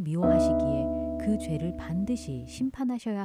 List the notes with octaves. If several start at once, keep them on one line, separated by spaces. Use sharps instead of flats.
D2 B3 D4 D#4 B4 E5